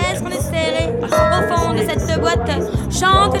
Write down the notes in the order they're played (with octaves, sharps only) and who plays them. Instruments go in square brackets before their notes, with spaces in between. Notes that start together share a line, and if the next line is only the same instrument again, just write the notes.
[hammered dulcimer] E4 [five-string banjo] D#5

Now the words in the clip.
Qu'est-ce qu'on est serré au fond de cette boîte Chante